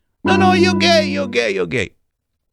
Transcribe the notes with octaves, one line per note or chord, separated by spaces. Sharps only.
G2 F4 B5 F#6 E7